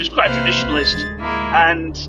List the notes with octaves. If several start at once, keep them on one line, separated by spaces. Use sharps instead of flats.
C3 A#3 B4 C5 F5
G#3 A6
G#3 A#3 E4